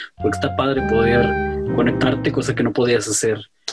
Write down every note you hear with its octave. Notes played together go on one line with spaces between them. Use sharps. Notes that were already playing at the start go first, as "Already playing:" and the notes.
F#2 F5
D2 D#3 G#3 G4 G5
C2 A#2 E3 C4 D#4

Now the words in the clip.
Porque está padre poder conectarte, cosa que no podías hacer